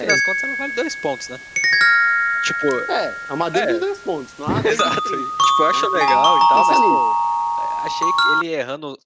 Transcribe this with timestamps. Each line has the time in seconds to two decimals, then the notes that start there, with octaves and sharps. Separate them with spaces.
0.09 G#6 C#7
1.56 C#7
1.64 A#6
1.73 G#6
1.81 F6 A#6
4.79 D#6
5.40 C#6
5.44 D#6
6.01 G#5
6.08 A#5
6.24 C#6
6.41 A#5
6.57 A#5
6.74 A#5
8.02 C#6
8.18 F6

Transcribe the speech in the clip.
fim das contas ela vale dois pontos, né? Tipo, É, é uma dunk É. de dois pontos, não é exato. E, 30. tipo, eu acho legal e tal, mas, nisso. pô, achei que ele errando.